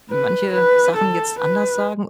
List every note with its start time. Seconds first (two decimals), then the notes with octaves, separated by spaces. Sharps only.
0.11 B4
0.53 B4
0.97 A4
1.40 B4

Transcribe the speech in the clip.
manche Sachen jetzt anders sagen,